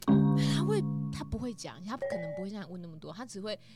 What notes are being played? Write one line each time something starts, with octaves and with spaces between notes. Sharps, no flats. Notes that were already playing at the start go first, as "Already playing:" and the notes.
D3 G#3 C#4 C#6
C#5
D5